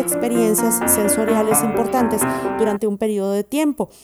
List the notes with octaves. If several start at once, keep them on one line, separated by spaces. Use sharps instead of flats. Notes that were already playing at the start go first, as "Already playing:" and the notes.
Already playing: E3 F3
D4
F3
A#3
F2
D4
A3
D3
G3
E2
C3
G3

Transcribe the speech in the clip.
experiencias sensoriales importantes durante un periodo de tiempo.